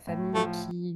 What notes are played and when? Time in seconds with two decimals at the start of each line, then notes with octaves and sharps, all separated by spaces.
0.07 A2
0.34 F3 A3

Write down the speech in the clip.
famille qui